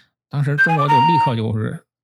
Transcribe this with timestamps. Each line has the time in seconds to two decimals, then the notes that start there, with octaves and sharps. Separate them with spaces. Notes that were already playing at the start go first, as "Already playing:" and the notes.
0.58 G6
0.68 G#5
0.78 D6
0.88 A#5